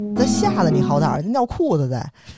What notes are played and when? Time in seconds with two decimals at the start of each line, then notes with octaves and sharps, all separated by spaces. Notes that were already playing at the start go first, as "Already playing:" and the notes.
Already playing: G#3
0.16 A2 B3
0.44 B2 G#3
0.71 F#3 F#4
0.99 G#3